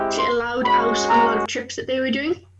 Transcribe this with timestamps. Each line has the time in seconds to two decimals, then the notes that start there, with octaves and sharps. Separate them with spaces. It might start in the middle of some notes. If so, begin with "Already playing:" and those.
Already playing: G#3 C4 E4 G4
0.18 C6
0.63 G#3 C#4 F#4 B5
1.09 A#5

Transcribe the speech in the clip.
allowed out on a lot of trips that they were doing.